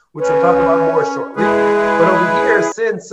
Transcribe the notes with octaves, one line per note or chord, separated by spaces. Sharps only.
C#4 B4
G#3 E4 G#4 B4